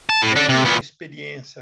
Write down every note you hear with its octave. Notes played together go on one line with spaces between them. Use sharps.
A5
A2
D4 A4
C3
A#2 B3